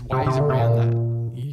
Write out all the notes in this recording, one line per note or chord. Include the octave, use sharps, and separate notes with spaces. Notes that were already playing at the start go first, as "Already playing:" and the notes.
C3
C3
D3
C3
A#2